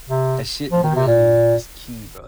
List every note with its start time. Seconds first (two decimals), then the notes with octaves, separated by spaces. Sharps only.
0.09 C3
0.71 F3
0.83 D#3
0.96 C3
1.07 A#2